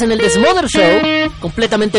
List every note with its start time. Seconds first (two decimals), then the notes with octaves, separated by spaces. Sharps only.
0.20 A#4
0.75 D#4
1.04 D#4